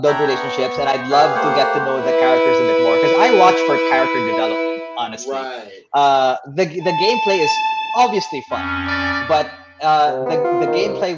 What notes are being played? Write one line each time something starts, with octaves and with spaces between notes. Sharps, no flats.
D4 C#5 E5 G5 A#5 B5
B3 C#6
C5 C#6
G4 G#4 B4 C#5 F5
A3 A#3 G4 C5 F#5
E4 B4
A5
F2 C#4
D5 A6
C3
B3
F4
D#3
C2